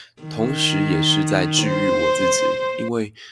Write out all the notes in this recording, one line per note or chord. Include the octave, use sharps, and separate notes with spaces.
D#3
C5